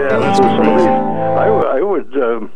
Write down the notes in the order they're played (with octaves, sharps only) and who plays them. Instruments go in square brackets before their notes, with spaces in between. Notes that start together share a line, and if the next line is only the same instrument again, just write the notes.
[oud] A3
[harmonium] E3 B3 D4 G4 [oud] G3
[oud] A3
C4
C4
[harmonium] A2 E3 A3 C4